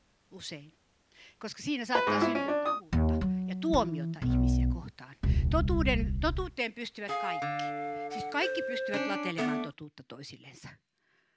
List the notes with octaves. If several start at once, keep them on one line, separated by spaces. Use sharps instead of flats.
B4
G#2
E4
C#4
D4
D#6
D#2
F#3
E3
B1
D#1 C2
G#4 F5
D3
F#5
C5
C#4 D4
A3 B3 D4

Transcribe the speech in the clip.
usein koska siinä saattaa syntyä kovuutta ja tuomiota ihmisiä kohtaan. Totuuden, totuuteen pystyvät kaikki. Siis kaikki pystyvät latelemaan totuutta toisillensa.